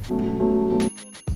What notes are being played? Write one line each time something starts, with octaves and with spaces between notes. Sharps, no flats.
B2 F#3 A3 C#4
B2 F#3 A3 C#4
B2 F#3 A3 C#4